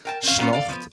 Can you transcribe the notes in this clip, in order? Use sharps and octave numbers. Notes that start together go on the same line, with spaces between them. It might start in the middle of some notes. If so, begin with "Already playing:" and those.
A#4 G5 A5
C4 C#4 F5
F#3 G3 B3 C#4 F4
A4 D5 F5
F3 B3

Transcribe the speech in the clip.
Schlacht.